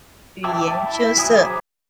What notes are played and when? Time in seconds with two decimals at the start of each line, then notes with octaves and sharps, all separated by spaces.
0.44 E5 G5 A5 D6 E6
0.65 E5 G5 A5
0.86 E4
1.17 F#3 G#5 D#6
1.38 G#4 C5 E5 A#5 D6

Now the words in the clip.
语言羞涩，